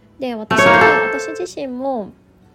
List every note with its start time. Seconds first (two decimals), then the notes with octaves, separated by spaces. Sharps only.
0.51 A3
0.58 C#5
0.66 A#3
0.74 C5
0.81 A4